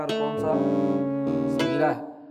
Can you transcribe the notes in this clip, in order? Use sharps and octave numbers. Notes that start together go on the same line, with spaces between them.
A3
C#2 A2
G2 C#3 C#4
D#2
E4 B4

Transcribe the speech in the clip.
اور کون سا صغیرہ ہے۔